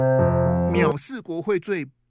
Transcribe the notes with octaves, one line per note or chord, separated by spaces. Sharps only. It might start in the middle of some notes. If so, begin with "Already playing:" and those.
Already playing: C3 C5
F2
C5
F3
G3 A#4